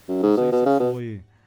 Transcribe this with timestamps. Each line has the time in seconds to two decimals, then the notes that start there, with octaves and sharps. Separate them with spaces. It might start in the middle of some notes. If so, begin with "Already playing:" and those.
0.09 F#2
0.23 G#2
0.37 B2
0.52 B2
0.66 C#3
0.80 B2